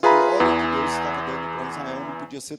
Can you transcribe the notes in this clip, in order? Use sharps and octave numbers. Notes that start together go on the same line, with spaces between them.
F4 G#4 B4 E5 A#5 B5
E2 E3